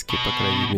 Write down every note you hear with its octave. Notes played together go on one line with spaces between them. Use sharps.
B2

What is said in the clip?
по крайней мере.